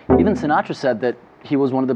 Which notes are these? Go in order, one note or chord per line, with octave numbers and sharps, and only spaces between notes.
E2 C3 G3 A3 B3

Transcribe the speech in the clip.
even Sinatra said that he was one of the